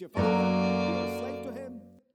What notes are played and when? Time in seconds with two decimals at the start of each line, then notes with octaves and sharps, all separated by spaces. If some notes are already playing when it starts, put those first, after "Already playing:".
0.17 F#2 F#3 A3 A#3 A#4 D5